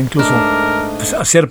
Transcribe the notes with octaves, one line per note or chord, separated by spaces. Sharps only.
G#2 A3 D4 A#4 D#5